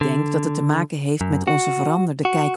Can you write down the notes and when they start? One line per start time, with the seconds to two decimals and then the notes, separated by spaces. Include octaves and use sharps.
0.01 D3
1.21 F#2
1.47 F#4
2.25 F#4